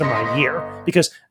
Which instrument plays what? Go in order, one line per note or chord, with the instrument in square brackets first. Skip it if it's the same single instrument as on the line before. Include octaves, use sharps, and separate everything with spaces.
[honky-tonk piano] G1 D#5 C6 A#6 B6 C#7